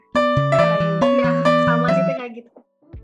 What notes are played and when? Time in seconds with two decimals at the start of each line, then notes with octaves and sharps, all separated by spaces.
0.15 B3 D5
0.36 C#3
0.52 E5
0.58 E3 D5
0.80 E3
1.01 B3 C#5
1.24 E3
1.45 B3 D5
1.67 E3
1.88 F#3 E5